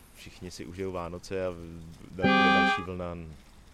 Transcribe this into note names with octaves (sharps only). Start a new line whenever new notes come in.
G3 C4 G#4 G5 D6